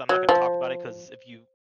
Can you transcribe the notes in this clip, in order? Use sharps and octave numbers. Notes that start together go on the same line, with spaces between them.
F#3
F3